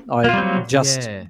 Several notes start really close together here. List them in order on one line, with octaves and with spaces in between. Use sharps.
A#3 F4 G3 C4 F#3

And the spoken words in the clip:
I just yeah.